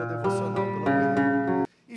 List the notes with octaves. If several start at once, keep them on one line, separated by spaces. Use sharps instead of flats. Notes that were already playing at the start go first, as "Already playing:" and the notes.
Already playing: A#2
G3
G3
C#3
C#3
F#3